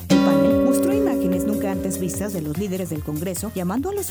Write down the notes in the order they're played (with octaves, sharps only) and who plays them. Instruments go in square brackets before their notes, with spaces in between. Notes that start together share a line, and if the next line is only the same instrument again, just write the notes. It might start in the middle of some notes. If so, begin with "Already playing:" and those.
[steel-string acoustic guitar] G3 C#4 B4 C#5